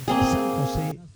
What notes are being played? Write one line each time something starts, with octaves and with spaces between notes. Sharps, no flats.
A#3 C4 G#4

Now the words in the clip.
San José,